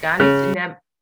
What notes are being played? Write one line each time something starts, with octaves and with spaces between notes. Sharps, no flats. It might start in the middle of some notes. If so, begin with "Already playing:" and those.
C#3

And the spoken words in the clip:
gar nichts in der